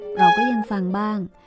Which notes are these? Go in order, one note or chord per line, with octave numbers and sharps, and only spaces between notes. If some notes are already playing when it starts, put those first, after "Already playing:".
Already playing: G#4
G#5